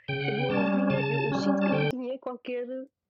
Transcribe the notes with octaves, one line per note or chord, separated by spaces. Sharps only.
C#3 G5
F#5
G5
G3 C#4 A5
C#3 A5
G3 C#4
A5
D3 G5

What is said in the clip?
portanto não havia, eu, eu sinto que não tinha qualquer